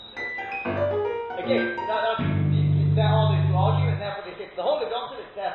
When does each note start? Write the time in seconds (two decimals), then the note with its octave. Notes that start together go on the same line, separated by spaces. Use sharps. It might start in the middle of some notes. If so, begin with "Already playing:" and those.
0.17 B6
0.38 G5
0.52 D#7
0.65 G1
0.77 D5
0.91 G#4
1.05 A#4
1.30 F#5
1.43 A#2
1.58 G6
1.77 A#5
1.93 A#5
2.18 G1 F2 G#2 D3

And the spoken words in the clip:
Again, that, there are those who argue, and therefore they say the whole of Yom it's there